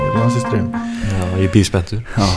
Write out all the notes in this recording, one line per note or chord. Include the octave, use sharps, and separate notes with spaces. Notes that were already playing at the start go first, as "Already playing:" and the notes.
Already playing: C5
A#3
B3
A#3
A#3
A#3
G#3 C#5
A3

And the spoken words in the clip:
landsistrifum Já, ég býð spenntur.